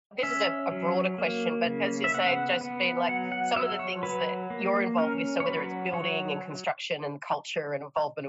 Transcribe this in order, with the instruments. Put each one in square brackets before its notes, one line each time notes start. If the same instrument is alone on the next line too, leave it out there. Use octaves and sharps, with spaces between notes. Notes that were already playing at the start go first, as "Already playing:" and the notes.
[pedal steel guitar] C#4 E5
F#3
A#3
C#3
E5
B3 F#5
B3
F#3 F#5
F#5
F#3 E5
C#5
F#3 B4
A#3
C#4 A#4
C#5
F#3 B4
F#3 C#5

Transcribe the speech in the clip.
This is a, a, broader question, but as you say, Josephine, like some of the things that you're involved with, so whether it's building and construction and culture and involvement